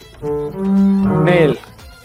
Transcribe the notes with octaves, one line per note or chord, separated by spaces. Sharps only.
D3
G3
D#3 F#3